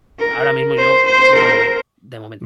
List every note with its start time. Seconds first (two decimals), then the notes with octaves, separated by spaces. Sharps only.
0.19 A#4
0.77 C5
1.06 C5
1.35 A#4